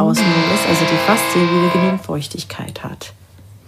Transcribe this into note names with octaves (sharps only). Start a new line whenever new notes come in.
E4 C5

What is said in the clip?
außenrum ist, also die Faszie, wieder genügend Feuchtigkeit hat.